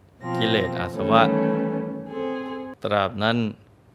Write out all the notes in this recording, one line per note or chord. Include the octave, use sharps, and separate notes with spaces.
B2 F3 C4 A#6
D#3 E3 G3 A3 B3 C#4
C4 G#4 A4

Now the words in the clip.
กิเลสอาสวะตราบนั้น